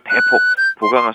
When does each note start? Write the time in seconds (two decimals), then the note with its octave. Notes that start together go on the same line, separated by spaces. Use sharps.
0.10 F#6
0.57 G6
0.82 C6
0.95 C6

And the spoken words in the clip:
대폭 보강할